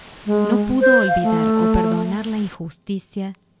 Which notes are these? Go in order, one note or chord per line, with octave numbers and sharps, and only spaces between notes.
G#3
C5
F5
A3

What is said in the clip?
no pudo olvidar o perdonar la injusticia